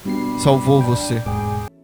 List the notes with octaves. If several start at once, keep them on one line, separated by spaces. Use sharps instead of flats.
G2 B2 G3 C7
D4 G5
E1 G#2 G#4 G5 D6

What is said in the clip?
salvou você.